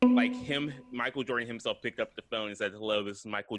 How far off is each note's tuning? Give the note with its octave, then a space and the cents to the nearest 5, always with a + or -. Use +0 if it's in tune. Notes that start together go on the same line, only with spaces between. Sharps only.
B3 +10